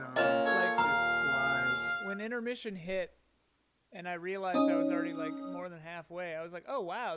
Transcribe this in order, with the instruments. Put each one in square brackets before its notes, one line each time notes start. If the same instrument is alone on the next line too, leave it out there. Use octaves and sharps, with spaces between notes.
[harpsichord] A#2 [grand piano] C#4 F6 E7 [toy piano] D#5
[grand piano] A4 [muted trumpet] C#5
[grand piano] D#1 [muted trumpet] F5 [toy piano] A#5
[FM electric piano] C#4 D#4 D#6